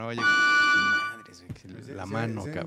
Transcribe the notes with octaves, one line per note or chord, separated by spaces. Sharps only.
D6 F#6